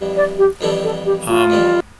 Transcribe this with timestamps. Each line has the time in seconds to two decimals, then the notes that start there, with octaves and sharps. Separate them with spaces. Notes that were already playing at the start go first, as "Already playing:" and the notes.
Already playing: F2 E3 G3
0.16 D5
0.38 G4
0.61 F2 E3 G3 A4
0.83 A4
1.05 G4
1.28 F4
1.50 F2 E3 G3